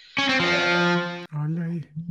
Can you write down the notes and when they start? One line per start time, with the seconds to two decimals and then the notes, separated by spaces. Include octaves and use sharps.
0.18 C#4
0.29 C4
0.40 F3